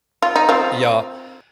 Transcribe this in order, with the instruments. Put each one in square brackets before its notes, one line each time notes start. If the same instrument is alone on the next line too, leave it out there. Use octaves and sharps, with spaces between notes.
[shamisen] F4
D#4
C4 F4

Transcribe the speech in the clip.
ja